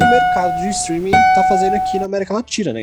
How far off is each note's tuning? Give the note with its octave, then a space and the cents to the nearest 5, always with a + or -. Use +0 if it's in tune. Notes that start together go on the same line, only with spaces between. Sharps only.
F#5 -30
F#5 +20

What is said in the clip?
o mercado de streaming tá fazendo aqui na América Latina, né?